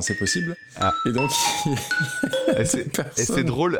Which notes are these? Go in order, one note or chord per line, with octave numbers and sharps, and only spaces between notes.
A#6
A6
E6
A#5
G#5
F#6
C5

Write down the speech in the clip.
c'est possible? Ah. Et donc, Et c'est- drôle.